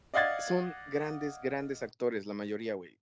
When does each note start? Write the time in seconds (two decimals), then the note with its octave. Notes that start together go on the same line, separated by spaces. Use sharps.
0.14 D5 D#5 F5 F#5 G#6 A6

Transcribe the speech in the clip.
son grandes, grandes actores, la mayoría, güey.